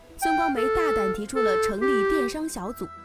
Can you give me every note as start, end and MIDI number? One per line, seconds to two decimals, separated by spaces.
0.22 0.50 79
0.57 1.13 69
1.36 1.69 69
1.81 2.28 67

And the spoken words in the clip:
孙光梅大胆提出了成立电商小组，